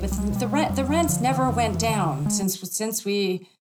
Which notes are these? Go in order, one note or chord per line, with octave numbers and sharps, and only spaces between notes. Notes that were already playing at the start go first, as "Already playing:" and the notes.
Already playing: C2
G3
G#3
B2 G3
G#3
F2 G3
F#3
D3 F3
E3
F2 D#3
E3
D3
G#3